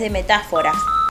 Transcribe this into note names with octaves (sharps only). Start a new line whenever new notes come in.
D#6
E6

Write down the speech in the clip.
de metáforas,